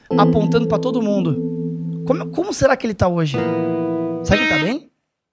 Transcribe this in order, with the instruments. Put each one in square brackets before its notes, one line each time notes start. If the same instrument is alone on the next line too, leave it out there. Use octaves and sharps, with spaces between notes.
[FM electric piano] E3 B3 C4 A4
[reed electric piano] A#2 E3 F3 [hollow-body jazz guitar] A#3 B3 [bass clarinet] E4
[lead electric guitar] D#4 [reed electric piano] E6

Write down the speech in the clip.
apontando pra todo mundo, como, como será que ele tá hoje? Será que ele tá bem?